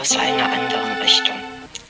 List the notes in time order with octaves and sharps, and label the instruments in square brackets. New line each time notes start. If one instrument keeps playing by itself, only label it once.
[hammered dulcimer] C4 [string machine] A4 F#5 A5